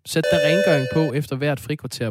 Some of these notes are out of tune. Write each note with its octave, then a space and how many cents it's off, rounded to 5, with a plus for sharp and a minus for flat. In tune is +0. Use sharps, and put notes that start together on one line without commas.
B4 +40 D5 +0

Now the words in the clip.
Sæt der rengøring på efter hvert frikvarter.